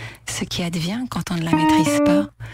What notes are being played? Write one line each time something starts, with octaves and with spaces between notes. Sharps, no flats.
D#4 A#5
D4